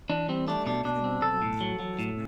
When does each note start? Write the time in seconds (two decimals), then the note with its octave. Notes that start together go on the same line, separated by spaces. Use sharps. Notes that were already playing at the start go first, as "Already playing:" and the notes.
0.10 E3 D4
0.29 G3 C4
0.47 A3 D4
0.66 B2 D4
0.84 B2 D4
1.04 C4
1.22 B1 A4
1.42 A2
1.61 F#3
1.80 F#3
1.99 A2